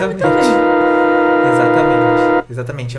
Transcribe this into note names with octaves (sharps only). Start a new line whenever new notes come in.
D#4 F4 A#4 B4 F5